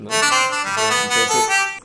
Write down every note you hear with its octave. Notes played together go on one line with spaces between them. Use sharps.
A3
D4
C4
D4
G3
A3
B3
B3
A4
G4